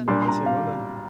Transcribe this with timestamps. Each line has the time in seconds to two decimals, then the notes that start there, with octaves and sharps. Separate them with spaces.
0.08 A#2 G3 D4 G4 C6
0.22 C6
0.28 A#5
0.46 F5